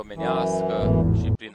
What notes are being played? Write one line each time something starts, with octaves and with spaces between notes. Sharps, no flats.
F#2 E3
G#1 E2 A2